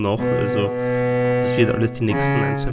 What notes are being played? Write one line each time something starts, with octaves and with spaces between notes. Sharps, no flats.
B2
B2
C#3